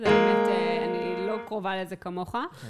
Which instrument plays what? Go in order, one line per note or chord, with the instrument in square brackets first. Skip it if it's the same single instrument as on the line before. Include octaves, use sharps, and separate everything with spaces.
[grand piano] G#3 A#3